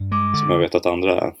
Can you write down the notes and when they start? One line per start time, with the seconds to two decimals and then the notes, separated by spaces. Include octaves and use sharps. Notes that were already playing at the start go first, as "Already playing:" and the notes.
Already playing: G2
0.12 G#3 D6
0.34 D3